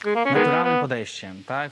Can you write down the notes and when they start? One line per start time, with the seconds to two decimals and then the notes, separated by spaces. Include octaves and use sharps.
0.05 G#3
0.15 A#3
0.25 C#4
0.35 D#3 G#3 B3
0.64 B3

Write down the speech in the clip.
naturalnym podejściem, tak?